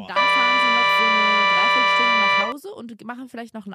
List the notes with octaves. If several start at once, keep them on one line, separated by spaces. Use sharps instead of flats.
D5 B5